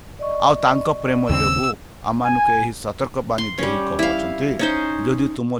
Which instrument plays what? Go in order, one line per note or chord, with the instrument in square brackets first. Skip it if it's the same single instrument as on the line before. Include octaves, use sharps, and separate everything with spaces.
[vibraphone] D5 D#5 C#6
[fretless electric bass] D#2 C#3 C4 [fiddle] E6
[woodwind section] G#5
[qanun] C6
G3 C#4
E4 F5
C#4 D#4 C5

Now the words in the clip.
ଆଉ ତାଙ୍କ ପ୍ରେମ ଯୋଗୁଁ ଆମମାନଙ୍କୁ ଏହି ସତର୍କବାଣୀ ଦେଇ କହୁଅଛନ୍ତି ଯଦି ତୁମ